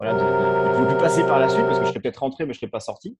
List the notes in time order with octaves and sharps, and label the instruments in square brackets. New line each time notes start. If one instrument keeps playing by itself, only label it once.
[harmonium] C3 F#3 A#4